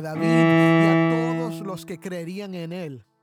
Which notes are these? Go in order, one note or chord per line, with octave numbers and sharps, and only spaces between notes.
E3